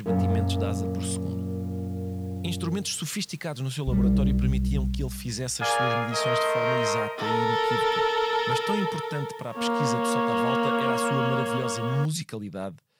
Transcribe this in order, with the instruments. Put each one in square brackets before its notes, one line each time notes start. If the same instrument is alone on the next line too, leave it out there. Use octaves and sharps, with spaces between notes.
[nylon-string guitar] F#2 A#2
[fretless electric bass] B1 G3
[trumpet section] G#4 A#4 D5 F5 G#5
A3 A#4 C5 D#5
[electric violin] A4 A#4
A#3 C#5